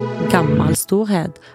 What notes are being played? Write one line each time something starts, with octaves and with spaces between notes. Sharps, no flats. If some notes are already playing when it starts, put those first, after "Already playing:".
Already playing: B2 A3 G#4 B4
F#2 C#3 E3 A3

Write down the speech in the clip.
gammel storhet